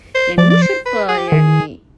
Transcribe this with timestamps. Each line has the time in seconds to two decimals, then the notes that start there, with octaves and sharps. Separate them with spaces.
0.15 C5
0.38 F3 D5
0.50 D5
0.62 C5
0.86 B4
1.09 G#4
1.18 G4
1.28 D#3 G#4